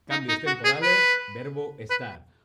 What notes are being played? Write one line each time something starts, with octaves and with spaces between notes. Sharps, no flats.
D#4
D#4
F#4
G#4
B4
B4